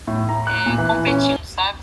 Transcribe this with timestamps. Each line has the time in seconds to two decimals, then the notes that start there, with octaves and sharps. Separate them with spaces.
0.07 A2
0.29 A#5
0.47 F#6
0.66 A#2
0.78 E3
1.07 C#4